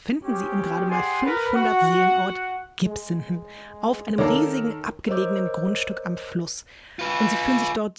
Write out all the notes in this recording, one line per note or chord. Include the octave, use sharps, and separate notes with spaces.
G#3 C4 C#4 G4
G4 G#4 D5 F#5 G#5 C6
A#4 B4
F#4 F#5
G#3
D#3 A#3 A4 A#4 C#5 D5
A#4 C5 C#5 D#5 D6 G6
F4 B4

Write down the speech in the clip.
finden sie im gerade mal 500 Seelenort Gibsenden auf einem riesigen abgelegenen Grundstück am Fluss. Und sie fühlen sich dort